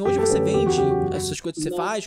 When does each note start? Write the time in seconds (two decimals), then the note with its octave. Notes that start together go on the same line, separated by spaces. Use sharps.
0.05 F#2 G4
0.19 A4
0.30 D3 A3 C#4 B4
0.42 A4
0.54 E2 G4
0.66 F#4
0.77 C#3 F#3 B3 G4
0.90 F#4
1.02 F#2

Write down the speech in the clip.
Hoje você vende essas coisas que você faz?